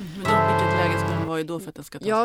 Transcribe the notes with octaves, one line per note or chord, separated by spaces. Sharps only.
G2 C#3 E3 A4 C5 E5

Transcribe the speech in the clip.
Men då, vilket läge ska den vara i då för att den ska ta Ja,